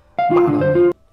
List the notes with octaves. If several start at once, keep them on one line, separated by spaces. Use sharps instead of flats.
F5
F4
D3
C5
F4